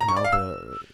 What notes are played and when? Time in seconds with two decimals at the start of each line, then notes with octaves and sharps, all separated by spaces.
0.01 A#5
0.09 C#6
0.17 D5
0.24 F5
0.32 E6